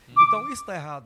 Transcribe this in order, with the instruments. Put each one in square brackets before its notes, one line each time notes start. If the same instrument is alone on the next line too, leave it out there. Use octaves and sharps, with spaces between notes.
[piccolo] D6